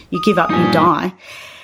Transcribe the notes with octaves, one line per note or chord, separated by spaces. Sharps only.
D#6
G2 A#2 F3 D#4 G#5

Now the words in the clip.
You give up, you die.